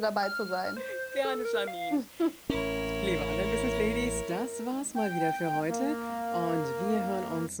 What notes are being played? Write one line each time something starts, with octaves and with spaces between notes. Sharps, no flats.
F6
C5
A4
A#4
F5
A1 C#4 E4 A#4 C#5
G5
A#3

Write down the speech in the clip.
dabei zu sein. Gerne, Janine. Liebe Online-Business-Ladies, das war's mal wieder für heute und wir hören uns